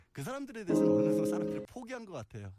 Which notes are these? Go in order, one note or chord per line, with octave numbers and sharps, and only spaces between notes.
E3 G#3 C#4 D#4 G#4 C5